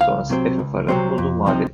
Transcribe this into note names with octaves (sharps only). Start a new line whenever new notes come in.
C#2 F5
C3 F#3 C4
C#2
C3 F#3 C4
F2
C3 F3 C4 D#4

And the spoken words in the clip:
sonrası FFR'ın uzun vadeli